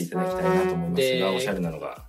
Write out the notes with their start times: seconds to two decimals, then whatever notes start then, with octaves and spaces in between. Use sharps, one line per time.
0.14 F#3
0.43 F#3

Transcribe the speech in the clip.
ていただきたいなと思いますでが、おしゃれなのが。